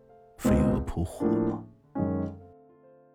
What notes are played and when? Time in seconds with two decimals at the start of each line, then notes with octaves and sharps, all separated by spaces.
0.44 C#2 B2 G#3 C4
1.20 A2 F3 A#3 D4
1.95 F#2 D#3 G#3 C#4